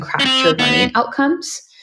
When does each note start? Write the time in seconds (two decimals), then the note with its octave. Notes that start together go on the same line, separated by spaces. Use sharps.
0.20 C#4
0.25 C4
0.59 B3